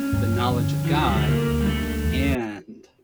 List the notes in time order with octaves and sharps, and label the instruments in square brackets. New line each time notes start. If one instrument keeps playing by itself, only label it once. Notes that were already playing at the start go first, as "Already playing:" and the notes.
Already playing: [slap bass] A3 [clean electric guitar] C#4
[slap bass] G2
F3
D3
D4
[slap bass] D2 [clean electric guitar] E3
[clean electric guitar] F3
[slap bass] D3 [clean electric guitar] G3
[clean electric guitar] A3
[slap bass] D3 [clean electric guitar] A#3
[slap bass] D2
[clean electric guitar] G3
[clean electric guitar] A3 [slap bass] D4
[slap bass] D2
E2